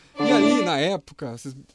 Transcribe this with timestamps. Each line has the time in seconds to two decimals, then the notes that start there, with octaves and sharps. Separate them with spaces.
0.19 D3 D4 D5
0.29 D3
0.40 A2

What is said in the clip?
E ali, na época, vocês